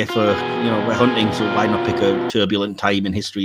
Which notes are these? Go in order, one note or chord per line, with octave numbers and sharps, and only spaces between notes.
F4
B2 G#4
B2
F4
B2 G#4
B2 F4
B2
B2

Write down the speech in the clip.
If uh, you know we're hunting, so why not pick a turbulent time in history